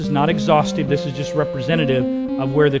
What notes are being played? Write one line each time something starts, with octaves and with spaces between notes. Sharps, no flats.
G3 A#4
G#3 C5
G3 C5
F3 C5
A#3
C4
C#4
C#5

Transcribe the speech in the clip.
is not exhaustive, this is just representative of where the